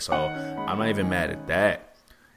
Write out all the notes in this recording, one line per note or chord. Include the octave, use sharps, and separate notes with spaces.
D#3 F#5
C#4
G#3 B5
D#3
D#3 G#5
C#4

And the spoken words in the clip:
So I'm not even mad at that.